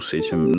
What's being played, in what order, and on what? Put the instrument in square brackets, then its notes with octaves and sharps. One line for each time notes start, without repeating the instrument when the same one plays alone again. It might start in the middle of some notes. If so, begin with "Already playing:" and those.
[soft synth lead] A4
G4